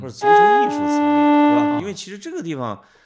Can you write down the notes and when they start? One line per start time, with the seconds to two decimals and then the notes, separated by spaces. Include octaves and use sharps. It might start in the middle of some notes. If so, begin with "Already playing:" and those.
0.23 G#4
0.68 D4